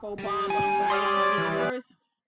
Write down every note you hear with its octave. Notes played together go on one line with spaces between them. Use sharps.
G3
G#5
C#5 D5 C6 D#6 F6
E3